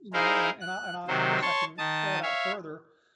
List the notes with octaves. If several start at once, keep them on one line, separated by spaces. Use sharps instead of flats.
D#4 E4 G#4 A#4 C5 F5
F#6
C3 D#3 F#3 C5
C#5 A5 C6 C#6
D#3 A5 D#6
C#5 E5 F5